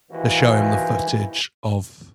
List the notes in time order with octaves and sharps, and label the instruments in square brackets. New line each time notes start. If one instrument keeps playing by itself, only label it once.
[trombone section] D#2 G#2 F#4 [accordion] E3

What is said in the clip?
to show him the footage of